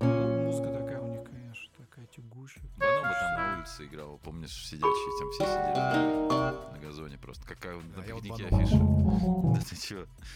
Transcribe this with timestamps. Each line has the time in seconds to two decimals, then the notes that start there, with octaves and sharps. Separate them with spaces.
0.01 A#2 C#4
2.81 C#5
3.04 F5
3.37 E4
4.83 G#4 B5 C#6
5.40 G3 F#4
5.75 C3
5.91 A#3 D#4
6.30 C3 D5 C#6
8.52 G#1 F#2
8.71 F2 C#3 G#3 A3
9.05 A1 F3 F#3 G#3
9.20 F3 F#3
9.44 A#2 C#3 E3